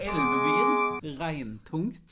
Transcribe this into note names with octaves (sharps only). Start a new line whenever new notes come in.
G#3 B3 D6